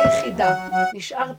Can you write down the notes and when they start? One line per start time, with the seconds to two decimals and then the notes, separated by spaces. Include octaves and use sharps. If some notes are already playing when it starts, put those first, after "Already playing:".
Already playing: E5
0.09 C#3
0.25 D#2
0.40 F#3 F#5
0.56 F#3
0.71 F#3 F#5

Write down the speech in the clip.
יחידה. נשאר